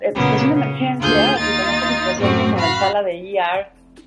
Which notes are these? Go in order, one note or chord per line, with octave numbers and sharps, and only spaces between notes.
A#2 C#3 F#3 A#3 B3
C#3
D2 F4 G#4 G6
D#2 D#4 F4 A6
F#2 A2 A3 C4 F#4
F#4 F5 B5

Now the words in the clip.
situación de emergencia, así con esta situación como de sala de ER,